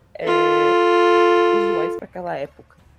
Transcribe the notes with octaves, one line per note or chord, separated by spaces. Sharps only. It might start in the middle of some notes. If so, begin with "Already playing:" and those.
F4 A4